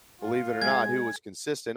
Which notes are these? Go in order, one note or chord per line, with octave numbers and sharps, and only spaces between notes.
G#2 F4
G#3 G#5 G#6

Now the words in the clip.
believe it or not, who was consistent.